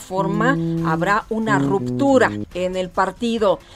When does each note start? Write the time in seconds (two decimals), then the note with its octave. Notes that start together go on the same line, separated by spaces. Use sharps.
0.18 E3
1.47 C#3
1.79 B2
2.12 G#2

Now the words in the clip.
forma habrá una ruptura en el partido.